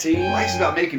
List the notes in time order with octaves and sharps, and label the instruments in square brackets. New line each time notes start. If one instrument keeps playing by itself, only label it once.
[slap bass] F#2 [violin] G5 G#5